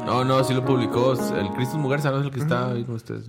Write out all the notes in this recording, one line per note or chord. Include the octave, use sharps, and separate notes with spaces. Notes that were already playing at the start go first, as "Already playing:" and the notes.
Already playing: D#4 F#4
D#4 F#4
C#4 F4
A#3
G#3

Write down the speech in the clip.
No, no, sí lo publicó. El Cristus Mugarza, ¿no es el que está ahí con ustedes?